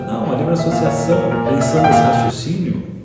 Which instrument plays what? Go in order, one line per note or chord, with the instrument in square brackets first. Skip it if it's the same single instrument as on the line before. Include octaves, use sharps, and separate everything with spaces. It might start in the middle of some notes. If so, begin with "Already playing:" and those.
Already playing: [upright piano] G5
A#2
E5
A#2 F5
C#5
A#4
A#4
A#2 A#4
D5
E5
F5
G5
A#2 F5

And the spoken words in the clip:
Não, a livre associação, pensando nesse raciocínio,